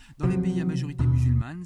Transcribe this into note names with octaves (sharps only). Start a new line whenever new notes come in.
C3 F3 F#3
D#2 B2